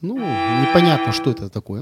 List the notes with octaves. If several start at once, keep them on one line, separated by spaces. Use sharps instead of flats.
E3 G5